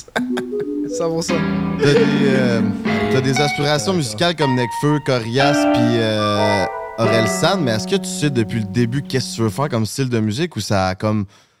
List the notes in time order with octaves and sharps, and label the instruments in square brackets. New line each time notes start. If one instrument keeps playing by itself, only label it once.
[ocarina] B3
F#4
G#4
D4
B4
[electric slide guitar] E2 G3 C#4
G3 A3 A#3 C#4 A5
A3 F#4 G#4 E5 F5
F#5
[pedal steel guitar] A#5
[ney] D4 [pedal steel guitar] E5 F5 G5
[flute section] D6
A4 E5 G5 A#5
C5
B4
[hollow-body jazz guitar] F#3 [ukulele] G4 E5